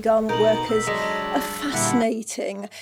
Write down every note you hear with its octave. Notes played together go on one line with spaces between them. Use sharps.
B2 D#4 A#4 G6 F#7
E6 B6
F#3 G#3 D4
A#2 D3 G3 E4 F#5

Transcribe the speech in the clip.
garment workers are fascinating.